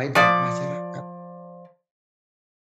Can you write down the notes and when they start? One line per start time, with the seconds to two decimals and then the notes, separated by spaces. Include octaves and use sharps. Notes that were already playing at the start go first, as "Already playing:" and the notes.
0.15 F3 D5